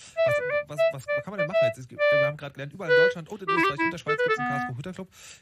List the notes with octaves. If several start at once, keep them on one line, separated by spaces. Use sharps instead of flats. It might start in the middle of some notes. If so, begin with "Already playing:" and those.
E5
D5
B4
D5
E5
D5
D5
E5
D5
B4
G4
E4
G4
E4
A4
B4
A4
B3